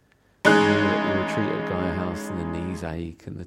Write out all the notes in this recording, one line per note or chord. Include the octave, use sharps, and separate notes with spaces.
A1 G#3 D#4 G#4 F#6